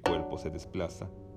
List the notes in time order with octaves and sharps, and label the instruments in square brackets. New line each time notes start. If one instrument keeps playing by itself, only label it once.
[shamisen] F#3 D4